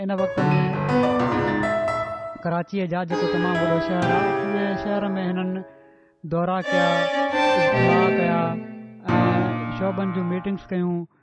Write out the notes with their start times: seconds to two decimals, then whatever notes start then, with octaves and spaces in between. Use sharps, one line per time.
0.18 C#5
0.38 D3
0.51 D#7
0.73 G1
0.89 B3
1.03 D5
1.20 C#2
1.32 G#2
1.48 A6
1.63 E5
1.88 E5
3.10 G2 G#4
3.55 E4
4.02 C#3 G4
6.64 C#4 D5
7.32 D4 C5 G5 A5
7.71 B2 A3 G4
8.05 A3
9.08 A#2 D4 D#4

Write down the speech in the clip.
इन वक़्त में कराचीअ जा जेको तमामु वॾो शहर आहे सॼे शहर में हिननि दौरा कया इजतमाह कया ऐं शोभनि जूं मीटिंग्स कयूं